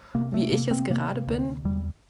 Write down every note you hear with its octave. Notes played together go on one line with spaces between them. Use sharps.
C3 A#3
A3
C3 A#3
C4
C3 A#3
D2
E2 G3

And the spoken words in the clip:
wie ich es gerade bin,